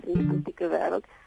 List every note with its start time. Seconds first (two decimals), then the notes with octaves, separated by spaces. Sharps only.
0.15 F3
0.19 D4
0.24 D3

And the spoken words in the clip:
in die antieke wêreld.